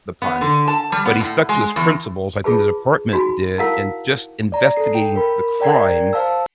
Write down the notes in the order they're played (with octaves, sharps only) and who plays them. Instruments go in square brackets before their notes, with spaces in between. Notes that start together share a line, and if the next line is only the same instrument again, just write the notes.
[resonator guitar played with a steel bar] B3
D3
A5
G3
B3
A2
G#3
E2
[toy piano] F4 G#4 B4 A5
D#4 F#4 G#5 B5
E4 A#4 F5 F#5 A5
[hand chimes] D5 A#5
A4 C7
G5
A#4 B5
A#4 D5 G5 A#5 G#6 C7
C5 F5 A5 E6